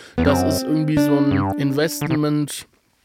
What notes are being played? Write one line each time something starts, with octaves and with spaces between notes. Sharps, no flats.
E2 B3
F#2 C4
D4
G2
D3
C3